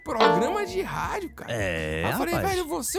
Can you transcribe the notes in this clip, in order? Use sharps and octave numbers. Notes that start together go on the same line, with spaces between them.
A3 A#3 D4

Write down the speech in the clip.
programa de rádio, cara. É, Aí eu falei, velho, você